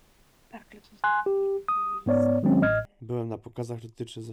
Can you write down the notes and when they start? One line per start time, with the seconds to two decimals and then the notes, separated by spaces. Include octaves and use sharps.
1.04 G#5 C6 F#6
1.26 G4
1.68 D#6
2.06 G#2 B3 C#5 D5
2.43 D#3 F#3 G#3 C4 C#4
2.61 A1 A2 D#5 F6 G#6